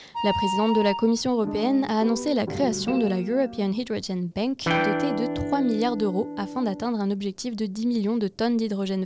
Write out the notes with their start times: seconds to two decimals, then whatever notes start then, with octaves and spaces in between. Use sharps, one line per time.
0.15 A#5
1.44 G#3 D4
2.00 B3 G4
2.47 D2 G2 B2 F#3 G3
2.86 F#3 A#3 G4 E7
4.66 E3 D4 G5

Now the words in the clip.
La présidente de la Commission européenne a annoncé la création de la European Hydrogen Bank, dotée de 3 milliards d'euros afin d'atteindre un objectif de 10 millions de tonnes d'hydrogène